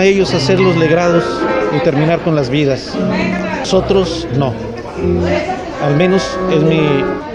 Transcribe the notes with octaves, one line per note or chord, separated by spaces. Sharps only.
C3 C7 F7 F#7
C#4 C6
G#5 A#6
G#3 F4 A#4 C5 E6 G6
G#3 E4 C5 C#5 A5 G6
F#3 A3 D5 D#5
B1
A2 A#3
F2 F3 G4
C4 C#5
F#3
D4 F#4 G#4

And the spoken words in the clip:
a ellos a hacer los legrados y terminar con las vidas. Nosotros no. Al menos es mi